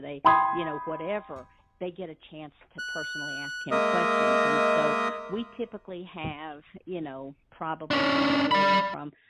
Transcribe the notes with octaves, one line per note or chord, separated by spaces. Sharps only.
G5 B5 C6 D#6 G#6
F#6
G#3 A#3 A#4 D#5 E5 D#6
C#4 D4
D5 B5